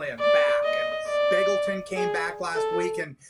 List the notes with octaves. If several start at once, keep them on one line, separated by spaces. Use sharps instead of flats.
D5
D#5
D5
G#4
A4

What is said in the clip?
in back, and Begelton came back last week and